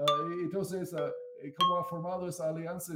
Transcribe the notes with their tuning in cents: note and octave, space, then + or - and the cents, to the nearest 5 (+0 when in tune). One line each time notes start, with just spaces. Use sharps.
D6 +15
B4 -5
C#6 -40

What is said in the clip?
entonces, ¿cómo ha formado esa alianza?